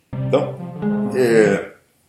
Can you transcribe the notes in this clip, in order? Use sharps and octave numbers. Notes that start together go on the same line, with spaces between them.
C3 G3
F3
D3
G#3
C3
A#2 C4
C3
D#3
F3